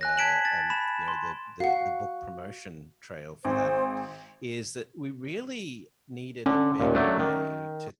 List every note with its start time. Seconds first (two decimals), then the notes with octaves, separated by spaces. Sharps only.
0.01 G#5 F#6 A#6
0.17 A5 G#6 B6 D7 E7 F#7
0.45 A6
0.70 B5 E7
1.08 C6
1.60 F#4 F5 F#5
3.45 G#1 C5
6.46 D3 C#4
6.80 D#2 A#2
6.95 F#3 A3 D4
7.19 D#3